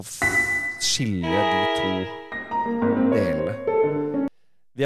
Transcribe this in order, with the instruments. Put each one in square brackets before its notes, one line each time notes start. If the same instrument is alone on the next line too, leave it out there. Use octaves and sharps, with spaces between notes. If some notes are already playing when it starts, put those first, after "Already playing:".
[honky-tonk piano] B6
[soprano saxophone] E4 [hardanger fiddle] G#4 A#4
[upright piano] A#6
A#5
A#3
G#1
C4
C#5
C5
A4
D3
C#4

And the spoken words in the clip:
skille de to delene. Vi